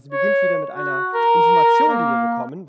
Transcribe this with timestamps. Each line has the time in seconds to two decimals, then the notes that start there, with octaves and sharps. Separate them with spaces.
0.12 C#5
0.74 F#4
1.14 A#4
1.89 A#3